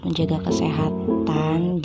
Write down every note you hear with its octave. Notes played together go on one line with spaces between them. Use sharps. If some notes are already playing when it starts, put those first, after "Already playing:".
F#2
F#3 A3 C4 E4
F#2
F#3 A3 C4 E4
D#3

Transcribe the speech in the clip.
menjaga kesehatan